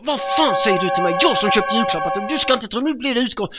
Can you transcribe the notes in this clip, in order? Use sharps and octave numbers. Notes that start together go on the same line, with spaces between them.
C#5 G5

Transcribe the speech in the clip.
Vad fan säger du till mig? Jag som köpte julklappar, du ska inte tro, nu blir det utgång.